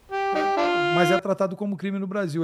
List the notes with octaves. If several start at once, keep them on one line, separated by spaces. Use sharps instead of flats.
G4
D#4 G4
D4 F4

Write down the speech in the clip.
É, mas é tratado como crime no Brasil.